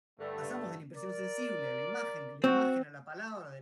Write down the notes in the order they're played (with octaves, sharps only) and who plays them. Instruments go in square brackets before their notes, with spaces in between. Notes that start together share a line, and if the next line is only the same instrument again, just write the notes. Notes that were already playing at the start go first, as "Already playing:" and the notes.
[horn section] G2 D3 A3
A#4 D5
[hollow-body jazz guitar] C4 [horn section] F#4